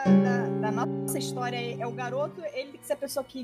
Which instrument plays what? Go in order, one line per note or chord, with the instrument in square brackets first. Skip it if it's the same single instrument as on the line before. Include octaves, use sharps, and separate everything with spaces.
[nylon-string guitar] C#3 G3 C#4 F4 C#5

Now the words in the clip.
da, da nossa história é, é o garoto, ele tem que ser a pessoa que